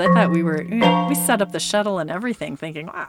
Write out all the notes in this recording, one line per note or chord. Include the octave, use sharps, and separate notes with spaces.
F3
F3 D4 B4 F5 A5 C#6